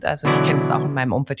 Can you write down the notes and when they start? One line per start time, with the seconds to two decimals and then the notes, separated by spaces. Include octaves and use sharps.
0.25 B2 D3 E3 F#3 E4 D5